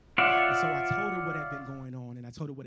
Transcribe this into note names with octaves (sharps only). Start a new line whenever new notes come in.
F4 C#5 D5 E5 F#5